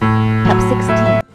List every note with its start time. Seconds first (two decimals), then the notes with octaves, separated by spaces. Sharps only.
0.01 A2
0.45 F#3
0.88 A2 E5
1.06 E5